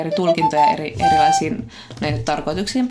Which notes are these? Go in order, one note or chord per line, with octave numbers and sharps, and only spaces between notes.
D5
E5
A5
A5
G5